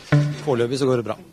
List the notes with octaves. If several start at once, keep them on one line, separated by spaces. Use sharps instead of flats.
D3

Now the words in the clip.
foreløpig så går det bra.